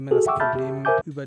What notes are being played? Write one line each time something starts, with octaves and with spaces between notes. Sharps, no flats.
F#4 G#4 A4
E5 F#5 G5 C#6 D6 E6
E5 A5 B5 F6 G6 A6
G4
A#4 C5 E5 G#5 D6 G6